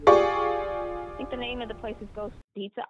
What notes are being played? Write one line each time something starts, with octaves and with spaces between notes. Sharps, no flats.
F4 G4 G#4 D5 C#6